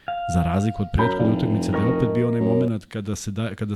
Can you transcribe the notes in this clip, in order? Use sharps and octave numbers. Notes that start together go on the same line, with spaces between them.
F5
F#2 A#5 B5 G6
F1 A3 E4 D5
A#4 D#5 C#6
F#2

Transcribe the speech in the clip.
za razliku od prethodne utakmice da je opet bio onaj moment kada se, da, kada